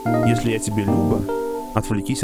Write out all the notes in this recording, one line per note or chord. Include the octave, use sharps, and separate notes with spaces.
A#2 A#3 D#4 F5
D#5
F5
G2 G3 A#3 D#4 G4
A#4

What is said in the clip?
«Если я тебе люба, отвлекись